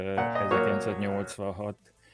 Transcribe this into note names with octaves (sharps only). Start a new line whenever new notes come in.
A#2 F#5
D#5
F#3 A#3 C#5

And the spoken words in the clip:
1986